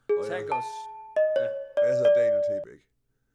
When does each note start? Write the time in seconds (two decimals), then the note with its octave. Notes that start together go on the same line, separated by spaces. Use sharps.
0.09 G#4
0.52 A5
1.16 D#5
1.36 C#5
1.77 D5
2.05 D5